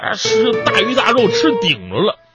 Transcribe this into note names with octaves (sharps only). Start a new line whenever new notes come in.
A4
D5
C#5
A#4